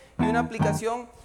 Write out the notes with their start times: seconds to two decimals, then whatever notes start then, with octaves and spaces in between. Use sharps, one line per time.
0.19 E2 B3 E4 A5
0.59 F#2 D#3 A3 D4 G5 A#5